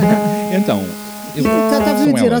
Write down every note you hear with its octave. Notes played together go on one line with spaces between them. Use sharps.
G#3
A3
G#3